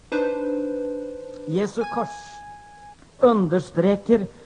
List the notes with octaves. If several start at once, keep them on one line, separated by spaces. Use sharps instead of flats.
D4 D#4 B4 C5
G#5 G#6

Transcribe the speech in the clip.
Jesu kors understreker